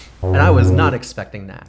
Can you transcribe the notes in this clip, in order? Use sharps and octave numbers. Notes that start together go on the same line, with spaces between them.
F#2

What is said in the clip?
and I was not expecting that.